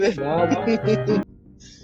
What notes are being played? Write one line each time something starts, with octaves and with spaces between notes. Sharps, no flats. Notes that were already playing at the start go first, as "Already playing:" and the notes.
D#4 G#4 A#4
A2 A#4 B4 F5 F#5
G#4 D5
C3 G4 A#4 D#5
F#3 G#3 C#4 D#4